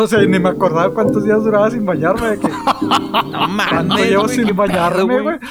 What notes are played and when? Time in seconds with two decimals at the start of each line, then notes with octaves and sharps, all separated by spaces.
0.16 D2 C3 D#3 G3 A#3 A4
0.39 A4
0.60 A#4
0.83 B4
1.00 B4
1.05 D2 C3 D#3 G3 A#3 C5
1.93 A1 G#2 D#3 G3 B3
2.81 A1 G#2 D#3 G3 B3
3.70 G1 F2 D3 G3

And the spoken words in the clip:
O sea, ni me acordaba cuántos días duraba sin bañarme, de que, No ¿cuánto mames, llevo güey, sin bañarme, güey?